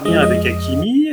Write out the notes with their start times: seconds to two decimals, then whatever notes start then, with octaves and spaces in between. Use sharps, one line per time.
0.05 F2 F3 G#3 D#5
0.23 D#5